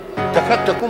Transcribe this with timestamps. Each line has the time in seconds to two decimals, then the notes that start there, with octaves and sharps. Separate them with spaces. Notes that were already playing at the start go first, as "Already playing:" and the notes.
0.17 F#2 C#3 F#3 C#4 D#5 F#5
0.36 F5 G#5
0.54 D#5 F#5